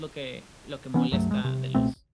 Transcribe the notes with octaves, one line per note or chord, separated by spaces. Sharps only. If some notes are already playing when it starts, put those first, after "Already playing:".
E3 B3 C#4
C#2 G2 F#3 A3
A1 G#3
C3
C#2 B2 A3 C4